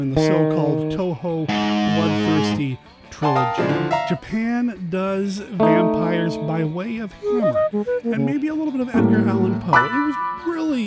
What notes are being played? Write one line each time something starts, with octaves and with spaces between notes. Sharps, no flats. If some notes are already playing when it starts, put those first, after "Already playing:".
D#3
G#2
D5 F#5 G#5 A5 C6
A#4 F5 G5 A5 D#6
C#3 F3 G#3 D5
D3 E3 F3
E5 F5 A#5
A3 D#4
G#4
D#5
D#5
G#3
B4
A#3
C#3
A2 G3 A3 A#3
B5 D6 E6 F#6 A6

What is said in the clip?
in the so called Toho Bloodthirsty trilogy. Japan does vampires by way of Hammer, and maybe a little bit of Edgar Allan Poe. It was really